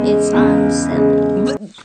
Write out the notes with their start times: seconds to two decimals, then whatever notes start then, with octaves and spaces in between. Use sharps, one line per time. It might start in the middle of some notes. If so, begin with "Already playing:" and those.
Already playing: E2 C#3 G#3
0.33 E2 C#3 G#3
0.90 E2 C#3 G#3